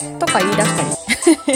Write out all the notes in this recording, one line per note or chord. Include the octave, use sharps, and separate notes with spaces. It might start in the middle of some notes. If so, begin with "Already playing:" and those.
Already playing: D3
C4 E4
A3 D4
E3 A3
G3 C4
D3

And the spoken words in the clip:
とか言い出したり。